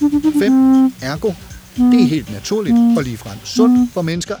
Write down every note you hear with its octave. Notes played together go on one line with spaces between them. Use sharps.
D4
D4
D#4
D4
C4
B3
A#3
B3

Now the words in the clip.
5. Ergo det er helt naturligt og ligefrem sundt for mennesker